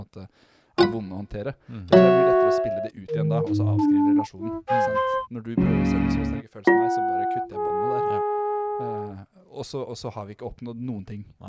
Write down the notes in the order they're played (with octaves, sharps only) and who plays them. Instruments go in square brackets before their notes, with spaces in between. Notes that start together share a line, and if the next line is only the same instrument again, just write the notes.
[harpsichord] F4 F#5 B5
[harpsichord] F#3 [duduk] F#4 [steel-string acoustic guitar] C#5 E5
[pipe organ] D#3
G#2
D4
[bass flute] E4
[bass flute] C5 [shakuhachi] G#5
[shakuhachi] C6
[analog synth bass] C#2 [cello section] G#2 C#3 A#3 [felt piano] F#3
[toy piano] F4 [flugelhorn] F#5
[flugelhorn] G#4